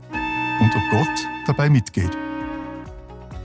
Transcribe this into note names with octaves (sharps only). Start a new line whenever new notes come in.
D#4 A5
C#4 D#4